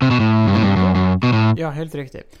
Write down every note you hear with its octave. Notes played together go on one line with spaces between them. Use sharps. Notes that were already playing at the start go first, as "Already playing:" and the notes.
C3
B2
A2
G2
A2
G2
F#2
F#2
B2
A2